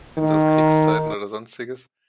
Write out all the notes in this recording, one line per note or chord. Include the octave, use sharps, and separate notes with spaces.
D#3